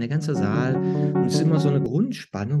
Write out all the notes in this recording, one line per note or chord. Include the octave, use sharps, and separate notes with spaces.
D3
F#3 C#4 F#4
D3
F#3 C#4 F#4
D3
F#3 C#4 F#4
D3
F#3 C#4 F#4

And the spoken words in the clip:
der ganze Saal. Und es ist immer so eine Grundspannung.